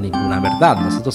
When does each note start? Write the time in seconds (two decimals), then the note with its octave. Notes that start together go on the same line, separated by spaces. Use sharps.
0.13 G3 C4 G5
0.45 A5
0.76 F3 A3 D4 A5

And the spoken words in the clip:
ninguna verdad. Nosotros